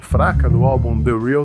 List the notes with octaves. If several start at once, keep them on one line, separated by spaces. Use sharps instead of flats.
D#2 G#2
C#2 C#3
A#2 D3 D#3 F3
D1 A#2
D2